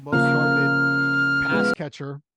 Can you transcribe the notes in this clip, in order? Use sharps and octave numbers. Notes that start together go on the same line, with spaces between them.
C#3 F3 A#3 F6
F3 G#3 B3 F4